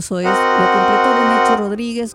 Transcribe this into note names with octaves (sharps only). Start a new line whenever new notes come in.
C4 F#4 A#4 D#5 F#5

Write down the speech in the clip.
soez lo completó Necho Rodríguez